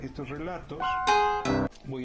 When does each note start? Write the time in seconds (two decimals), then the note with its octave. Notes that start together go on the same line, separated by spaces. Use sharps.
0.80 F#5 C6 F6
1.07 G#4 C5
1.45 C2 G2 C3 E5